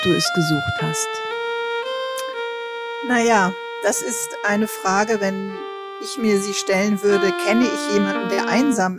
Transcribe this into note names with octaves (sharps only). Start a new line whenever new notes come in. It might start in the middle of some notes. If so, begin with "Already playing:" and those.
Already playing: D#5
F5
A4
A#4
C5
A#4
A#4
A4
G4
F4
D4
A#3